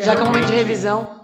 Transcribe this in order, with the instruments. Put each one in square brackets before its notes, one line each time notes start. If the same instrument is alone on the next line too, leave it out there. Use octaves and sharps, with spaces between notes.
[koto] A#3
C#4
C#3
F4
C3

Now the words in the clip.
Já que é um momento de revisão.